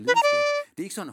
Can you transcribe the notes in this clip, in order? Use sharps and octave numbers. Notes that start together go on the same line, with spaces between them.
B4
A#5
D5